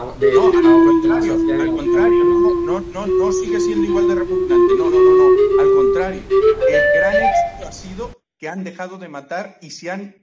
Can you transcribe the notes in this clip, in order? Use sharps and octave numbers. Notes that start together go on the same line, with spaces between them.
G#4
G4
F#4
F4
E4
E4
F4
F#4
F4
E4
F4
F#4
F4
G4
F#4
F4
F#4
G#4
G4
G4
A4
C5
D5
D5
G5
F5